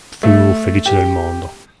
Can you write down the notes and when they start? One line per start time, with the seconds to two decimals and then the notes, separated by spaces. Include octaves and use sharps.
0.23 A3
0.86 G4